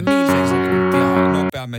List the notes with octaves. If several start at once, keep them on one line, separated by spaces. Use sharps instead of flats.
C#4
F#2
F#4
F#3
C#4
F#2